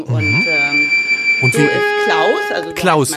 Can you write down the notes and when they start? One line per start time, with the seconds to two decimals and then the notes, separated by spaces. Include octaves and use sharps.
0.21 D7
1.57 G#4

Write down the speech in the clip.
mhm. und ähm, und so wie, ist Klaus, also so Klaus